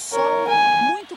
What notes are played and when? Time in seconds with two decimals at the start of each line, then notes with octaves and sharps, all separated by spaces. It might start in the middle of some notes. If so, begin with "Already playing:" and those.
0.13 A#4 C#5
0.48 G#5